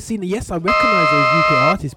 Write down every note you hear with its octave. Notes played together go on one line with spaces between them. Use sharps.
D#5 C6 E6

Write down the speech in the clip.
scene. Yes, I recognize those UK artists,